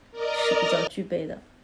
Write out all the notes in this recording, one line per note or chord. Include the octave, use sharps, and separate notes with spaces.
A#4 D5 D#5 A#5